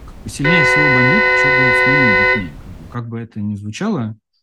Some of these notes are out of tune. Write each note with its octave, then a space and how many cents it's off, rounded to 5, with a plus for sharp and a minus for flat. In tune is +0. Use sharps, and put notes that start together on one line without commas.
F#4 +15 B4 +45 A#5 -15